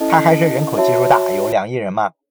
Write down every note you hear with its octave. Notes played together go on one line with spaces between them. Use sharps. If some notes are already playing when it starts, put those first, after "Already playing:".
Already playing: C#4 E4 A4 D#5 A5
F#4 C#5 E5 A5